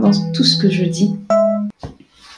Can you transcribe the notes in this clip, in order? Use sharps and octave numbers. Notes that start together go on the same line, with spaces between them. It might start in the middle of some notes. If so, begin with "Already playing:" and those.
E3
G#3 E5